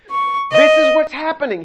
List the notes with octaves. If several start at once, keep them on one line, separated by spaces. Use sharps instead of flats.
C#6
D#5